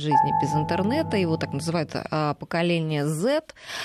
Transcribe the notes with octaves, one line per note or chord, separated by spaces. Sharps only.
G1 A2 E3 G#5 A5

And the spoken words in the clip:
жизни без интернета, его так называют а, поколение Z.